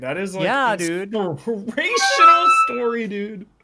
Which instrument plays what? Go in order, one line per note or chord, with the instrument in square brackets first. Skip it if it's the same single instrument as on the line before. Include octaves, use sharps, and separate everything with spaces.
[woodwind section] C#6
G5
C#5
E6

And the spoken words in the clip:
That is like Yeah, dude. inspirational story, dude.